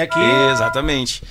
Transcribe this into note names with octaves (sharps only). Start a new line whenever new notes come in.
E5 B5 F6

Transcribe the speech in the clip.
aqui. Exatamente.